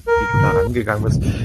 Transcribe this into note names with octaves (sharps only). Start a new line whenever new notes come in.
A#4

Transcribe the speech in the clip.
wie du da rangegangen bist.